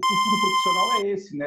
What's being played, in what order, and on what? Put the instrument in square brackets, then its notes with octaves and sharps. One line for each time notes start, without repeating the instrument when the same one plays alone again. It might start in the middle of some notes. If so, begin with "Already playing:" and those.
[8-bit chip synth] C6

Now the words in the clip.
futuro profissional é esse, né?